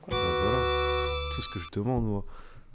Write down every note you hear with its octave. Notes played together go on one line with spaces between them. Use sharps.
D2 F#4 B4 D6 E6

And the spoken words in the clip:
Quoi. ah, voilà, c'est tout ce que je demande, moi.